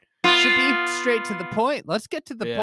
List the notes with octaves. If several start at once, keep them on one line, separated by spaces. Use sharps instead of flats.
B3 F4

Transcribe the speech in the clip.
should be straight to the point. Let's get to the Yeah.